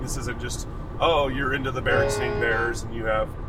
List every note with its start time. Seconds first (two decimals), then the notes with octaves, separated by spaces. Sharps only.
1.89 A2 G#3 A3 D#4 G#4 C#5
2.02 C3 A5
2.35 F4
2.49 A3 G4 A#4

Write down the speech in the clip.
This isn't just oh you're into the Berenstain Bears and you have